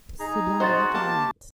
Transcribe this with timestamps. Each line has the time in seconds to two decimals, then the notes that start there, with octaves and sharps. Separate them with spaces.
0.20 D#4 G#4 A#5
0.60 F#4 C5 D#5 C6 A6
0.95 A#3 G4 A5